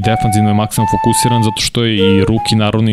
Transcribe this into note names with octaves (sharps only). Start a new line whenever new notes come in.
F#5
A5
A#4
G#5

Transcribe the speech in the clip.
defanzivno je maksimalno fokusiran zato što je i ruki naravno